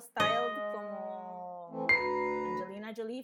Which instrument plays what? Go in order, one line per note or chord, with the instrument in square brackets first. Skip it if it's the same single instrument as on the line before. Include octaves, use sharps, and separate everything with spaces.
[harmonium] G#3 [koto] D#5
[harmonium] E3 A3 C4
[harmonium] D2 B4 A#5 [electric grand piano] C7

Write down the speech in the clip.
styled como Angelina Jolie